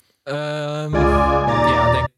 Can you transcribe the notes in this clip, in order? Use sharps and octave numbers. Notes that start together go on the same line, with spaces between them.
C#2 G#3 F4 D5 G#5
D#2 A#2 D5 A#5 A6